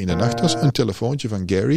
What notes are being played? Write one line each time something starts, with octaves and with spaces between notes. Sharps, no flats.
A#2
A#2
E4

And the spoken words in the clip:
in de nacht was, een telefoontje van Gary.